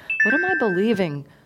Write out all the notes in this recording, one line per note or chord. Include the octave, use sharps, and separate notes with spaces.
E7
A6
G6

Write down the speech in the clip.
What am I believing